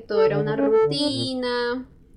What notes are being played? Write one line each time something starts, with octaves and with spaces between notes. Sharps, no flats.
A4
D3
D3
C#4
A4
D3
D4
A#2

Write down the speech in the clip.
todo era una rutina.